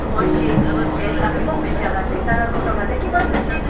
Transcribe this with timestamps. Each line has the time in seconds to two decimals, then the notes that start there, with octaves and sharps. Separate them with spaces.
0.18 D#3 F#3 C4 D#4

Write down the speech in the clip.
美味しいえーうなぎも召し上がっていただくことができますし